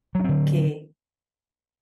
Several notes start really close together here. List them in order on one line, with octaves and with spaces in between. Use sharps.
F#3 D4 C4 D3